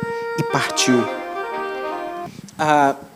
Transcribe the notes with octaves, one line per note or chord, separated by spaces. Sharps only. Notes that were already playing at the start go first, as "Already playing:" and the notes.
Already playing: A#4
G4
F4
D#4
G4
D#4
C4 F4
G4
A#4
A#3 D#4 G4
C4
D#4
F4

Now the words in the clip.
e partiu. Ah,